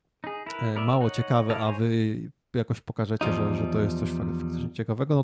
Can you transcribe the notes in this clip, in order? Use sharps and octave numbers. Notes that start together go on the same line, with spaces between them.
D#4 G#4
E4 A#4 B4
B3 A#4 D5 E5
D#4 C#5 F#5
E4 A4 A#4 D5 F5
C5 C#5 G#5 A#5
E2 F3 G3 D#4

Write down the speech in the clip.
e, mało ciekawe, a wy jakoś pokażecie, że, że to jest coś faktycznie ciekawego, no